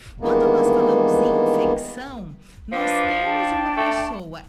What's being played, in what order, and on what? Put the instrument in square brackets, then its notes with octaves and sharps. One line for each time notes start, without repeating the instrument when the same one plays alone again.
[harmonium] G2 D#3 E3 G#3 A#3 B3
[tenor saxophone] F3 [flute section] D4 B4 D6
[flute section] D4 G5 A5
[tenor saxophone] A3